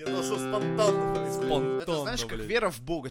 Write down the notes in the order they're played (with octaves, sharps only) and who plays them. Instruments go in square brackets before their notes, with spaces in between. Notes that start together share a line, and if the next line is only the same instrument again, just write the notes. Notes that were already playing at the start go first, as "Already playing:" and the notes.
[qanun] C3 F5
C3
E3
G3 G4
G3
C3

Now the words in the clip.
Это должно спонтанно происходить. Это спонтанно, знаешь, как вера в Бога.